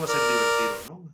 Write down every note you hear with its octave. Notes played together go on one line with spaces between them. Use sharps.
A#4 D5